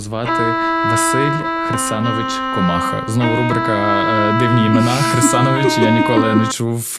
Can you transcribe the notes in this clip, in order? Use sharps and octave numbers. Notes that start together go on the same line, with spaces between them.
E4
E4
C4
C4
D#4
E4
E4
D#4
C4